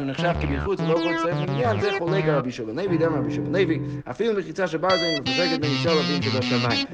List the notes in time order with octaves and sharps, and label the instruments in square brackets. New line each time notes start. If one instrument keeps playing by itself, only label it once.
[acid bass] E3
D2
E3
E4
D3
C#3
G#2
G4
D#3
[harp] D2 C3 F3 F5 A6 E7
[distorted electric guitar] E5
C4
C3
F3
A2
B2
C#4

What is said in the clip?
הוא נחשב כמחוץ, הוא לא יכול להצטרף למניין, זה חולק על רבי יהושע בן לוי, דרבי יהושע בן לוי, אפילו מחיצה של ברזל מפסקת בין ישראל לאבים שבשמיים.